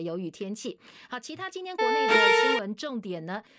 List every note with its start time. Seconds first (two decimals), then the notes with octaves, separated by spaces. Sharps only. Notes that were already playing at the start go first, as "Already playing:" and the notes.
1.79 A4
2.08 A#4